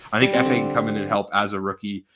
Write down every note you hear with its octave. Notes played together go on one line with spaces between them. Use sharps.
G3
C4
D3